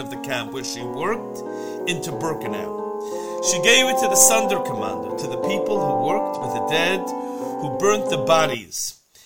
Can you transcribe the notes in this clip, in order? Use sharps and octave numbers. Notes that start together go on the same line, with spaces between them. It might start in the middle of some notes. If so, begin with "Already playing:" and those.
Already playing: C#4
A#3
A#3
B2
G#3
D#4
F#3
A2
G#3
A3
F3
F#3
C4
G3
B3
A2
F3
D3
G3
D4
B3
C#4
A4
C3
C3
G#3